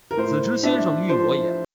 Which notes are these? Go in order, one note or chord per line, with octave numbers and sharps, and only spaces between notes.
A#4
A2 C5
D4 E5
F3 C5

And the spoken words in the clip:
子之先生欲我也。